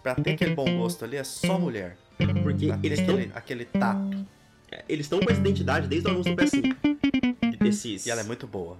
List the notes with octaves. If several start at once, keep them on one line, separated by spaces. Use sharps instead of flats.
D3
D#3
F3
E3
F3
F3
G2 D3 F3
F#3
F3
F#3
G3
F#3
F#2 C#3 G3
F#3
F3
D4
C#4
C4
D4
C#4
C4
B3
A#3
G#3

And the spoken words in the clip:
Pra ter aquele bom gosto ali, é só mulher. Porque Pra eles estão aquele, aquele tato. eles estão com essa identidade desde o anúncio do PS5. de- Desses. E ela é muito boa.